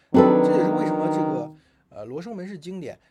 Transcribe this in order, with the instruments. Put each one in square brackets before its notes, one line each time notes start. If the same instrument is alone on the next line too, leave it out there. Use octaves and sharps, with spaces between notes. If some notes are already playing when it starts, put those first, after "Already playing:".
[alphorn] D#3 [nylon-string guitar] F#3 D4 B4 [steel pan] C4 A4